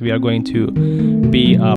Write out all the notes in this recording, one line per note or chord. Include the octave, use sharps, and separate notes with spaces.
C4
D#4
G3
D#3
A3
B2
F#3